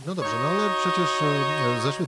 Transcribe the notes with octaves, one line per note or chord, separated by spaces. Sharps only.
D#4 F#4 C#5 D#5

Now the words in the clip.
No dobrze, no ale przecież e, zeszły